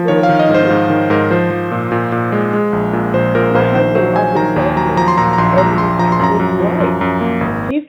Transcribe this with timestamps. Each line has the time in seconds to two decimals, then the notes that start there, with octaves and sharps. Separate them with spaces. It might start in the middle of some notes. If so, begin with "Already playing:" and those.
Already playing: F3
0.08 D#3 C#5
0.23 F5
0.29 D#3
0.39 D#5
0.49 G#2
0.54 C5
0.70 G#2
0.90 D#3
1.10 G#2 A#4
1.31 F3 C5
1.51 F3
1.71 A#2
1.92 A#2
2.12 A#2
2.32 G#3
2.53 G#3
2.73 A#1
2.93 A#2
3.13 A#1 C5
3.35 A#2 A#4
3.54 A#1 C5
3.75 D#3 C5
3.95 F#3 C5
4.15 F#3 G#5
4.35 D#3 A#5
4.56 D#2
4.76 F#3 A#5
4.97 F3 A#5
5.08 C6
5.18 A#2 A#5
5.33 A#5
5.38 A#1 C6
5.58 A#1 A#5
5.78 A#1 C6
5.99 F3 A#5
6.12 C6
6.20 F#2 A#5
6.40 F#2
6.59 F3
6.80 F#2
7.01 F#2
7.21 A#3
7.41 G#1